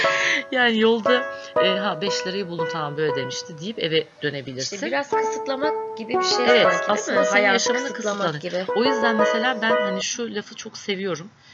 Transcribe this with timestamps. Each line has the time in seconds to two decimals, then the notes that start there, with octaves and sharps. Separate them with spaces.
0.04 C#5 E5
1.06 C#5 E5
1.56 B4 D#5
2.07 B4
2.59 B4
3.09 B4
5.13 A4
5.63 A4
6.14 F#4
6.31 G#4
6.48 D#5 F#5
6.65 C#5 E5
7.15 B4 D#5
7.66 B4
8.68 B4
8.85 A4 C#5
9.02 A4 C#5
9.19 B4 D#5
9.70 B4 D#5